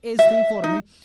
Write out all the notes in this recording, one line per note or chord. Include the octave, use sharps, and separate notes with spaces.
E5
D#4